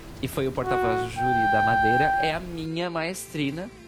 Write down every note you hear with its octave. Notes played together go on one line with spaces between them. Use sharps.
F#4
G5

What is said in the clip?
e foi o porta-voz do júri da Madeira, é a minha maestrina